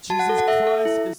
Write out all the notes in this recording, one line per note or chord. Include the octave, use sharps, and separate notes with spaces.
F#4 A5
F#5
A4
F#5
A4 E5
A4
E4